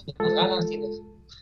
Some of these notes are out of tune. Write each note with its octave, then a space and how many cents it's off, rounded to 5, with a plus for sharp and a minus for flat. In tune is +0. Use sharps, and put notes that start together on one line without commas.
G#3 +0 F4 +0 A4 +0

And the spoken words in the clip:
tienes más ganas, tienes...